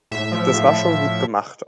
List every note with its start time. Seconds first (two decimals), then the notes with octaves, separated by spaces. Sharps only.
0.11 A2 E5
0.32 F3
0.53 A2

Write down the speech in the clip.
das war schon gut gemacht.